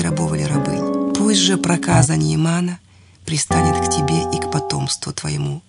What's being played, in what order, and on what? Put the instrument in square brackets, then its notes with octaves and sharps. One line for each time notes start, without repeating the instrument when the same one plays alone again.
[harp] G3 C5
G3 A3 B3 C#4 D4 G#4
C#6
D2 B2 E5 F#5 B5 D7
[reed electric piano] F2 B3 A6 [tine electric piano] G4 [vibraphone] F5 G#5